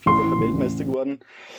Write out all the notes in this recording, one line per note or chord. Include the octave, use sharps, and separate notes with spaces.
A1 C6
E3
A1
A1